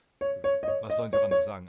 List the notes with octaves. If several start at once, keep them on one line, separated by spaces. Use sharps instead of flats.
C#5
C#5
D#5
C#5
D#5
C#5
C#5